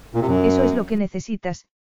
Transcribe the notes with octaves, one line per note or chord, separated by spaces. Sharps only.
A#2
C3
F#2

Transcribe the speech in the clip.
Eso es lo que necesitas,